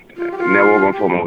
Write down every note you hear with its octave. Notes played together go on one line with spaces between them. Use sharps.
F4
G4
F4
G4